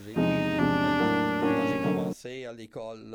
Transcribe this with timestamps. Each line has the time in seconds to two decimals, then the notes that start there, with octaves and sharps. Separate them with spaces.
0.16 E2 C3 F3 G#3 D#4
0.58 E2 C3 F3 G#3 D4
1.00 A2 F#3 A#3
1.41 A2 F#3 A#3 C#4
1.84 D3 F#3 A#3